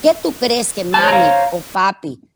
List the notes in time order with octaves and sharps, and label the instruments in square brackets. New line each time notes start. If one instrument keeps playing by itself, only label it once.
[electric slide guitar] A5
C5
C#5
A#5
F5